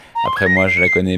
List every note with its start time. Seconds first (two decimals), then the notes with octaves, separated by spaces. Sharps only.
0.15 A#5
0.26 C6
0.36 G#6
0.46 A#6
0.57 C7
0.67 C7
0.77 C#7
0.87 C7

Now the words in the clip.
Après, moi, je la connais